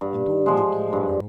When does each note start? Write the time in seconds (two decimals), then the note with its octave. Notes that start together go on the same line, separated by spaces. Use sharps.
0.01 G2
0.46 F3 G#3
0.93 G2